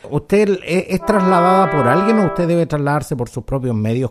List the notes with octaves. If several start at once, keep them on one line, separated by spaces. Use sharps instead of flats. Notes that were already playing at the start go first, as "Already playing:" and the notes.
G3 E4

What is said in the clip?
¿Usted es, es, trasladada por alguien o usted debe trasladarse por sus propios medios?